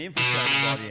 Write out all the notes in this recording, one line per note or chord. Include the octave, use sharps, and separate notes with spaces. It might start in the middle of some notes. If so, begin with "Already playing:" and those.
B2
C#3